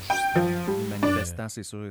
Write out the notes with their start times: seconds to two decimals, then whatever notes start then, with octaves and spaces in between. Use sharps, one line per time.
0.10 G5
0.36 F3
0.67 G3
1.03 D4